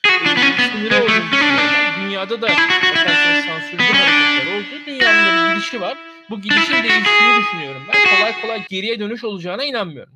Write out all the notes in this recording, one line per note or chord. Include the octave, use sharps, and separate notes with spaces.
G#4
F#4
D4
B3
C#4
B3
G#3
A3
C#4
D4
C#4
D4
D4
E4
F#4
F#4
E4
D4
B3
C#4
D4
F#4
E4
D4
E4
E4
F#4
G#4
G#4
F#4